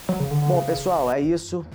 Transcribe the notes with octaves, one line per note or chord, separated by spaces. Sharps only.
F#3
C#3
D3
D3
C#3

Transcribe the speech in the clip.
Bom, pessoal, é isso.